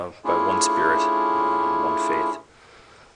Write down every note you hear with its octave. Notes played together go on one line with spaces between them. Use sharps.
A3 C#4 D4 E4 F4 G#4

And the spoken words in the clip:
by one Spirit and one faith.